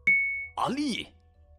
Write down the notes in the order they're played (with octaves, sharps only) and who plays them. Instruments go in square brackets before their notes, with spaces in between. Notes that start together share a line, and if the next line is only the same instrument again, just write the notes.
[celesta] C#7